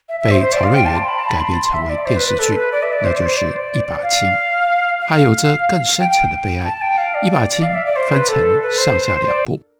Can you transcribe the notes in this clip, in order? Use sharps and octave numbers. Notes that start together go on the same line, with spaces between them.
E5
E5
C5
C5
D5
F5
G5
A5
C6
B5
A5
B5
C6
E5
D5
C5
B4
B4
A4
B4
D5
E5
D5
C5
D5
C5
D5
F5
F5
G5
G5
A5
G5
F5
D5
F5
E5
D5
C5
B4
A4
B4
C5
D5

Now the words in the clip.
被曹瑞元改编成为电视剧，那就是《一把青》，还有着更深沉的悲哀。《一把青》分成上下两部，